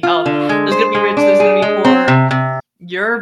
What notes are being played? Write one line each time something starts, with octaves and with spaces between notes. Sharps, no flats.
F4
D3
G#3
C5
G#3
D4
G#4
G#3
C4
C3
C3